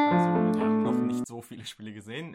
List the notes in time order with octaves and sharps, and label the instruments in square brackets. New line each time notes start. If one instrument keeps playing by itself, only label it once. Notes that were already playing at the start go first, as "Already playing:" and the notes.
Already playing: [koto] D4
[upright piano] F3
A3
A3
B2